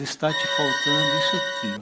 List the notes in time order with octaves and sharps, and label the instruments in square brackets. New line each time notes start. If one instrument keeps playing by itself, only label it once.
[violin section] C#5 B5 F#6 G6 A#6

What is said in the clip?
está te faltando isso aqui,